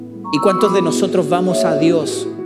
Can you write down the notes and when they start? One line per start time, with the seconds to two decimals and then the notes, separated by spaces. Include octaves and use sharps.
0.14 G3
0.24 A#5 C#6
0.36 B3 C#6 E6
0.39 E4
0.47 C#6 E6
0.59 G3 B5 D6
0.82 B3 E4
1.04 A#3
1.27 D4 F#4
1.50 A#3 C#5 E5
1.73 D4 F#4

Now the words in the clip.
¿Y cuántos de nosotros vamos a Dios